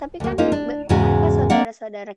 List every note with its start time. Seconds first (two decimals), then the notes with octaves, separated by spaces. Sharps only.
0.20 D2 A#3
0.38 A#3 C#4 D#4 F4
0.52 D4
0.89 E2 G#2 C#3 G#3 F#4 G#5
1.50 A#3 C4 D4 D5 F#5